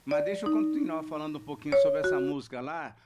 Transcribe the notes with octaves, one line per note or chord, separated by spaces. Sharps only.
D5
D#4
C#5
F#4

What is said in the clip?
Mas deixa eu continuar falando um pouquinho sobre essa música lá.